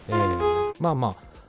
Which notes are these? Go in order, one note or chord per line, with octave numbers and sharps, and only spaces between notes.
F4
G#4